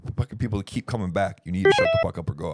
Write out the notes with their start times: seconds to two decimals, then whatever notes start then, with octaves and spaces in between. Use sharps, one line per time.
1.65 G4
1.72 G#5
1.78 C5
1.85 E5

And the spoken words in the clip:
fucking people to keep coming back, you need to shut the fuck up or go